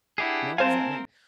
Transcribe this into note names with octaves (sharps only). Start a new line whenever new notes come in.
D4 E4 G4 G#4 F#5
C4 A#4 C5 F5 G#5 A5